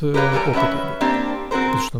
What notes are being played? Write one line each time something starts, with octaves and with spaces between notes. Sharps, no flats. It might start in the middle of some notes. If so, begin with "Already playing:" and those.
G4 A#4 B4 C#5 F5
G3 A4 A#4 G#5 A#5
F#3 C#4 B4 D5 E5
A#3 C4 D4 G4
C4 F#4 G#4 A#4 C5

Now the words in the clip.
э, опыта идет. Потому что